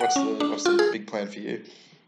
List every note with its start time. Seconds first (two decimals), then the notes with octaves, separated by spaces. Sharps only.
0.01 F#5
0.16 C#4
0.40 D4
0.65 F4
0.79 G#4